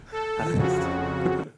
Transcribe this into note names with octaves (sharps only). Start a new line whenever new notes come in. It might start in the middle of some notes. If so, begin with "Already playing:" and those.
A4
F2 C#3 F#4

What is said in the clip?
al resto.